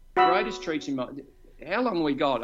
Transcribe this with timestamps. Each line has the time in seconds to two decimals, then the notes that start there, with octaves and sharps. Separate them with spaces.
0.17 F#4 F#5 B5 D#6 E6